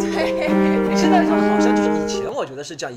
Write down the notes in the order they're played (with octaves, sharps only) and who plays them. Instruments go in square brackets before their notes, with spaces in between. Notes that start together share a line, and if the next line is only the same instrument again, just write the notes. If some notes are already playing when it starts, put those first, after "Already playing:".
Already playing: [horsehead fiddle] G3 [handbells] E4 G#4
[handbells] C5
[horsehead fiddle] G3 [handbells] D#4
[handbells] A#4
[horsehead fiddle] G3
[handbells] D#4
[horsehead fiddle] G#3 [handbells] G4
[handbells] D#4
A#4
G4